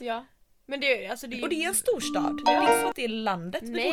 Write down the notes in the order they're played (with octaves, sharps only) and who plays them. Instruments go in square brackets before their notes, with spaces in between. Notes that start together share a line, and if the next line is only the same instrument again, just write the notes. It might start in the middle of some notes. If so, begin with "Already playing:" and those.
[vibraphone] D4
[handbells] D5 F#5 A#5
[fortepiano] A#4 F5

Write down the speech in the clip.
ja. Men det, alltså det Och det är en storstad. Ja. Det är inte så att det är landet vi Nej.